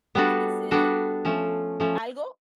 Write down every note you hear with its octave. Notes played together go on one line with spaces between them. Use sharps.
G3 B3 D4 F#4 A4
G3 B3 D4 F#4 A4
F3 A3 C#4
F3 A3 C#4